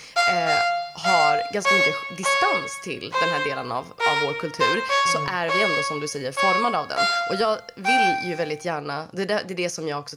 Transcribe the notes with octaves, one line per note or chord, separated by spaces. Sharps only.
F5
F5
F5
C#5
C#5
C5
A#4
C5
C#5
C#5
C#5
F5
G5